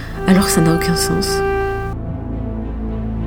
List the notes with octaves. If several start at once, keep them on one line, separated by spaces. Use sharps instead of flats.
G4
G4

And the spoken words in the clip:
alors que ça n'a aucun sens.